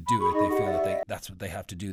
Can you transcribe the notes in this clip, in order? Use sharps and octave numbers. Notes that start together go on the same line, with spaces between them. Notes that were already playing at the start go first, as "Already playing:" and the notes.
B5
G#4 C#6
D#4 D#5
G4 F#5
D5 E5
D#5